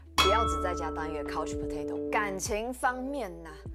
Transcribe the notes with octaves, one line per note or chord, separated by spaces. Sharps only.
D2 D3 C#6 E6